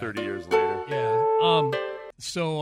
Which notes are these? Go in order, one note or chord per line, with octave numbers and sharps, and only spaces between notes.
F4 D5
F#4 A4 A5
A4 C#5
G4 C5 D5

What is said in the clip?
Thirty years later. Yeah. Um. So.